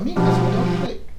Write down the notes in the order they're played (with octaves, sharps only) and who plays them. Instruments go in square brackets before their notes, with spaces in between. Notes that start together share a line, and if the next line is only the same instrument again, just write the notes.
[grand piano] B2 G3 D4 G4 [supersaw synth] F3